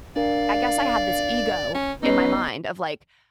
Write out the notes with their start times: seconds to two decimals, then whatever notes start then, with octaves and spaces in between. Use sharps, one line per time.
0.16 D4 A#4 D5 F5
1.75 C#4
2.03 B3 C#4 D#4 B4 C7